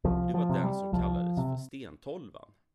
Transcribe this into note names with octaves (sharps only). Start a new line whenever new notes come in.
C2 F3
F3
C3
G3
C2 F3
C3